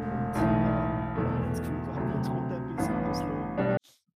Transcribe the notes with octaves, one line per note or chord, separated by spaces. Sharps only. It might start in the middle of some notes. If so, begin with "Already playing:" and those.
Already playing: E1 D2 D3
B1 A2 E3
E2 B2 A3
D2 C3 F#3
A1 G2 E3 B3
B2 G3 D4